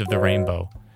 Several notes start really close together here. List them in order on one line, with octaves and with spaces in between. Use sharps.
F#5 F#4 C#5 D#5 B4